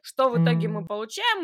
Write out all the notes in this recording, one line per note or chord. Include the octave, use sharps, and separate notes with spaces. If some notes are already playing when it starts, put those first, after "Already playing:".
E3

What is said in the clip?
Что в итоге мы получаем?